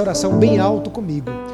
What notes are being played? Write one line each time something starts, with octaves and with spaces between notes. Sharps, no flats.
D4
A2
D4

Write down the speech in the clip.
oração bem alto comigo,